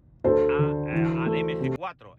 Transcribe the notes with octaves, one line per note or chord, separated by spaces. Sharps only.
D2 A4 C5
D3
E3
A3
C3